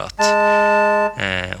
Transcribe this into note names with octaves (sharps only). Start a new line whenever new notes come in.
G#3 A5